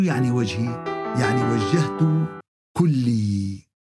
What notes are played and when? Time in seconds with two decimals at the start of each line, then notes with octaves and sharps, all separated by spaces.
0.11 D4 F#4
0.30 B3
0.49 E3
0.67 E3
0.86 E4 G4
1.05 A3
1.22 D3 G4
1.41 D3
1.60 B3 G4
1.78 G3
1.97 E3
2.15 E3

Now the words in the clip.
يعني وجهي؟ يعني وجهت كلي.